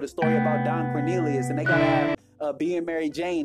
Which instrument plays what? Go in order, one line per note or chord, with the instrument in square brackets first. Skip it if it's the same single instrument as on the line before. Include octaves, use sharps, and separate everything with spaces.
[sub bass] C3 [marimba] A3 [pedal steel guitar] B3 G5
[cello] D3 E4 [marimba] F#6